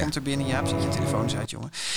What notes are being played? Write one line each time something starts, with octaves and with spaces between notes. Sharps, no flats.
G#1 F#2 C#3 E3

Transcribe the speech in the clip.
komt er binnen. Jaap, zet je telefoon eens uit, jongen.